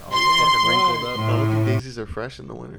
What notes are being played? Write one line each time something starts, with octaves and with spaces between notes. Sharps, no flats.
C6
A2